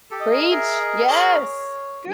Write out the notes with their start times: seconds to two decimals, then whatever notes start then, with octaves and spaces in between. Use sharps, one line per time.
0.11 G4 A4
0.21 D#5
0.30 G#4 A#4
0.50 G#4 A#4 E5
0.80 D#5
1.09 G#4 A#4 C#5